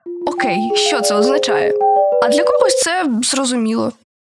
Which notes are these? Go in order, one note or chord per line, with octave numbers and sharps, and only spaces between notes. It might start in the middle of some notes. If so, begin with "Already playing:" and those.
F4
F4
G5
G5
G#4
F5
D5
G#4
C5
G#4
G#4
G5
D5
B4
D5
B4
C5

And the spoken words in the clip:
Окей, що це означає? А для когось це зрозуміло.